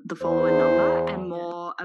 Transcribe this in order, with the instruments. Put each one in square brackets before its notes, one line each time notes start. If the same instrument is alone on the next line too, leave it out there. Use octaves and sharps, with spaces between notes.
[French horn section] E2 [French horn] C5